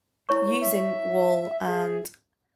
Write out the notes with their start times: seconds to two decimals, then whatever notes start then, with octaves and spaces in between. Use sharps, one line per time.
0.29 E4 C#5 C#6
0.61 E5
1.67 G#4